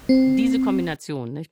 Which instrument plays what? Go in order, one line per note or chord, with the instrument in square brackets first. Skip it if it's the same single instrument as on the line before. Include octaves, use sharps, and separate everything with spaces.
[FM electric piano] C4